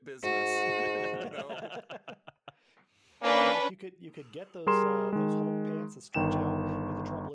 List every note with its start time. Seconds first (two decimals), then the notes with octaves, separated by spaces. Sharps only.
0.23 G#2 F#4
3.23 A#3 C#4 D4 B4
4.66 G3 G#4 A#4 C6 E7
5.13 D#3 G#3
6.14 G1 D#3 G5 E7